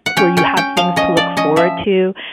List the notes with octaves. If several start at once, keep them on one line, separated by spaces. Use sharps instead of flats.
F#5
C#4 G5
C#4 G5
C#4 G5
F3 F5
C#4 D#5
F3 D5
C#4 D#5
F3 E5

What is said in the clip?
where you have things to look forward to,